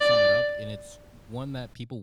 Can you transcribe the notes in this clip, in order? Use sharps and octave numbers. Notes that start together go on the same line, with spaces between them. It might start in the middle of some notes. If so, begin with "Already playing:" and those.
Already playing: D5